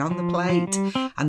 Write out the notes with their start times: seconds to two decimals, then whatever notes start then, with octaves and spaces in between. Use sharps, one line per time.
0.11 F3
0.49 F3
0.67 G3
0.95 C4